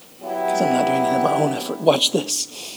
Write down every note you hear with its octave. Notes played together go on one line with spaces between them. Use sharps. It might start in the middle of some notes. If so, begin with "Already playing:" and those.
F#3 B3 E4 G4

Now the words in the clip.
because I'm not doing it in my own effort. Watch this.